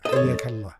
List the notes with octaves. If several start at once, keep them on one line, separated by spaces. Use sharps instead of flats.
A4 C5 C#5 D#5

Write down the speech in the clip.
حياك الله.